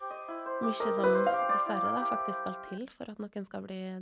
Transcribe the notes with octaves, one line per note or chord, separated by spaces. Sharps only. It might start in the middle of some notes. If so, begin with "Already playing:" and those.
Already playing: G4 C5
D#5
E4
C5
G4
A#4 D#5
E4
B4
C5
F5
G4
D5
E4
A#4
G4